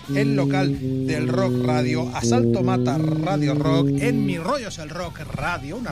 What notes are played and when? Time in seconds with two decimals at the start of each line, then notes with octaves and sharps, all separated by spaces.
0.09 C#3
0.80 C3
1.16 B2
2.23 A#2
2.59 B2
2.93 D#3
3.30 D3
3.65 C#3
4.01 C#3